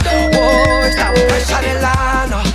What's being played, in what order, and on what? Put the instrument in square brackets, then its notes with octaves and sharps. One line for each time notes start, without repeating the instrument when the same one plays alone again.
[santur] D#4 A#4 C#5 E5 [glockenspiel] B6
[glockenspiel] G#6
B6
A#6
G#6
G#6
A#6
[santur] B3 G4 A#4 C#5 [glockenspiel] G#6